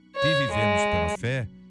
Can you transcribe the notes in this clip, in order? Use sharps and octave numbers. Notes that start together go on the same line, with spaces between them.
C#5
G#3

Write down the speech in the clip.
que vivemos pela fé,